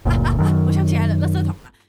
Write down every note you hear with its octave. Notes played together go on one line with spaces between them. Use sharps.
F#1 D2 A#2
F#2 D#3